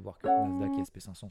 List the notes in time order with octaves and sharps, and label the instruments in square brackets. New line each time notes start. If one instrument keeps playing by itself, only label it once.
[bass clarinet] C#4 [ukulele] A4 C#5 F#5